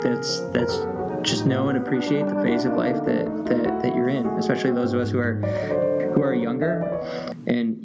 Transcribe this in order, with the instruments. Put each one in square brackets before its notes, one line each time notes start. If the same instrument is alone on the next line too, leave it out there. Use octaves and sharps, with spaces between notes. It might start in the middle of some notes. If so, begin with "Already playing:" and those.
Already playing: [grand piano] G#4 A#4
[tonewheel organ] C#3
F3
F#2
[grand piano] A#4
[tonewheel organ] B3 [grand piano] G4 A4
[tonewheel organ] F#3
[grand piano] F#4 G#4
[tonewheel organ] D#4
[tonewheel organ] A2 [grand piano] F4 G4
[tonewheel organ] B3
B3
D4
G3
D4
[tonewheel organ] D4 [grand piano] E4 F#4
[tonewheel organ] A#3 [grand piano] D#4 F4
[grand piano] E4
[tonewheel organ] D3 [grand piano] D#4
[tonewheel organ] A3 [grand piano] D4
[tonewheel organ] A3 [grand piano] D#4
[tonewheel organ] A3 [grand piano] D#4 F4
[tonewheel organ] A3 [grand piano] E4 F#4
[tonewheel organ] A3
A3
[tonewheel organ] G#3 [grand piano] F#4 G#4
[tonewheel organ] G#3
C4
G#2
G#2
G#2
[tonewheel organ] F#3 [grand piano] D5
[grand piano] D#5
[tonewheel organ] D3
[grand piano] C5 D5
[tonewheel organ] D3
F#3
D3
D3
[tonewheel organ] E3 [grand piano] E5
[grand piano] D#5
[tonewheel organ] E3 [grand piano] D5
[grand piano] C#5 D#5
[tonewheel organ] B3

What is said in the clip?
that's that's just know and appreciate the phase of life that that that you're in. Especially those of us who are who are younger and